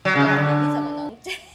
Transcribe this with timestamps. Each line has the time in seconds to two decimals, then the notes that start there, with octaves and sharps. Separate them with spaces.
0.05 F#3
0.15 C#3
0.26 F#3
0.36 D3